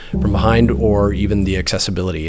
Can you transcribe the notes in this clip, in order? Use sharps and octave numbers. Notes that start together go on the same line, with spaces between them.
C#2 F3 G3